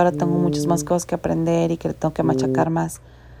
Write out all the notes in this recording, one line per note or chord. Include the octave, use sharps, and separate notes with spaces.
D3
C3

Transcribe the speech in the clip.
ahora tengo muchas más cosas que aprender y que le tengo que machacar más.